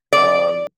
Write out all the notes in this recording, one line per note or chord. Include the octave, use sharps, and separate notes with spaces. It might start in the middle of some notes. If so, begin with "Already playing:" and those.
D5